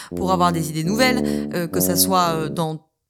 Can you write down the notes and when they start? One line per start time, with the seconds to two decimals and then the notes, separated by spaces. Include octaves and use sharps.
0.12 F2
0.84 D2
1.72 F#2
2.24 C#2